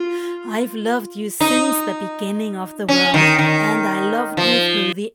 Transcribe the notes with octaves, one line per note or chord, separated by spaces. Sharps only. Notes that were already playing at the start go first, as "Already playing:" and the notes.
Already playing: F4
D#4
C#4
D#3
D#3
F3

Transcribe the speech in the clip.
I've loved you since the beginning of the world, and I loved you through the